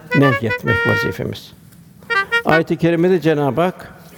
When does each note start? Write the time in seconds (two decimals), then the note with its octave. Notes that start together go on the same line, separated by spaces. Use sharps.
0.12 B4
0.22 D5
0.31 C#5
0.49 B4
0.67 A#4
2.10 A#4
2.14 G4
2.32 A#4
2.51 F#4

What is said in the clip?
nehyetmek vazifemiz. Ayet-i kerimede Cenab-ı Hak